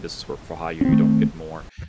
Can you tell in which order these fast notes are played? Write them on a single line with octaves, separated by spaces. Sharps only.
C#4 C4 D#3 A3